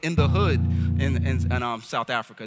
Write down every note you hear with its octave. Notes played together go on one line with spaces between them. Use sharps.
F2 A#2 D3 E3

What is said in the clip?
in the hood in, in, in um, South Africa.